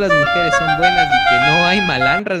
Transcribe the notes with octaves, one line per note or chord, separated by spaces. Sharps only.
D5
F5
C#5
G5
F#5 G5
F#5
F#5 G5
F5
G#5
F5